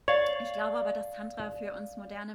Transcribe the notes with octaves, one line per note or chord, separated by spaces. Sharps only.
C#5 D5 F5